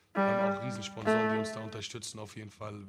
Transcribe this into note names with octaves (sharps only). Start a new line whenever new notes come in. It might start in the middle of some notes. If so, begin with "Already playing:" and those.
G3
A3